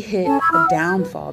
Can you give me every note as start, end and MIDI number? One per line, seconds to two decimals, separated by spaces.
0.26 0.40 61
0.26 0.40 69
0.26 0.40 73
0.26 0.40 81
0.40 0.49 83
0.40 0.49 85
0.40 0.49 88
0.40 0.49 92
0.52 0.64 64
0.52 0.64 83
0.52 0.64 88
0.52 0.64 89
0.66 0.74 78
0.80 0.91 91
0.98 1.07 71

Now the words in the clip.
hit a downfall